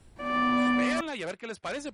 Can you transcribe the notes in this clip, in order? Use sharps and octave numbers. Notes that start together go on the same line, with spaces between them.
B3 D5